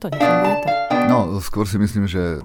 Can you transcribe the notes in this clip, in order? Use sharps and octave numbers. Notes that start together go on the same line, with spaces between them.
E5
B2 B3 D4 F5
A5
F5
B2 B3 D4 G5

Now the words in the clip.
to, nefunguje to? No, skôr si myslím, že